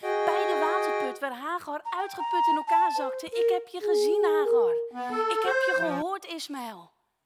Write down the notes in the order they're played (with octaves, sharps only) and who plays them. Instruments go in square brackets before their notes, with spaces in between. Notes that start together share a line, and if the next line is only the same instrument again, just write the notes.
[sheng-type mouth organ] F#4 G#4 D#5 G5
[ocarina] A#5
G5
A#5
A5
C5
A#4
[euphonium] G#4
A#4
[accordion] B3
A4
C5
F3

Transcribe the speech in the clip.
bij de waterput waar Hagar uitgeput in elkaar zakte, ik heb je gezien Hagar. Ik heb je gehoord Ismaël.